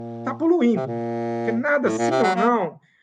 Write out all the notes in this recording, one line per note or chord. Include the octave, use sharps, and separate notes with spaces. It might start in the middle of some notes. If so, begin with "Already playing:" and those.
Already playing: A#2
C3
A#2
A2
A#2
C3
F#3
A#3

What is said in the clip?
está poluindo. Porque nada, sim ou não,